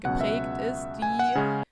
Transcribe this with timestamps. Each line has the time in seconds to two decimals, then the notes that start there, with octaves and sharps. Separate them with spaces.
0.04 C#2 B2 F#3 C#4 F#5
0.21 E5
1.02 G#5
1.19 F#5
1.35 C#3 G#3 C#4 G#5